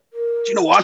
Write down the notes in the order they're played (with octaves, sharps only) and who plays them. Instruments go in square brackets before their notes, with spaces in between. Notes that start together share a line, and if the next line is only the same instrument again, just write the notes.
[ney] A#4